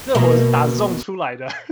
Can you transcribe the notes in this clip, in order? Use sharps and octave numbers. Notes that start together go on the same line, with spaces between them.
B2 A#3